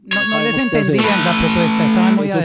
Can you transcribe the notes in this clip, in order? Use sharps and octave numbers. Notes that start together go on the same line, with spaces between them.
C#5
A3 B4